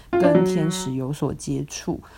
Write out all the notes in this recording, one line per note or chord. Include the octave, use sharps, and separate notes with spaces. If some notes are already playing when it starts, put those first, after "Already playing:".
F4
D4
F#3